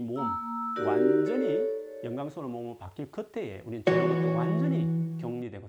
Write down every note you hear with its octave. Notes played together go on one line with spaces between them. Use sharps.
A#3 A#5 E6
D#4 F#4 G4 A#4 D5
A4 C#5
E3 F#4 C#5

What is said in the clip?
몸, 완전히 영광스러운 몸으로 바뀔 그때에 우리는 죄로부터 완전히 격리되고